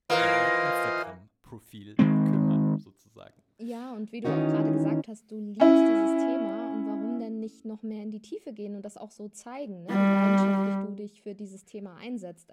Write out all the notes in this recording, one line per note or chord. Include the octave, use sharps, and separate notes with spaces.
E3 A#3 F4 B4 C5 D#5 F5
D#3 G#3 C4
D#3 E3 A3 C#4 D#4 F#4
C#4 E4
G3